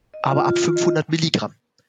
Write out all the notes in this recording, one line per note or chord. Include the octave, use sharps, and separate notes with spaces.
D#5
F4
F4
F4
D#5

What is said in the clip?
Aber ab 500 Milligramm.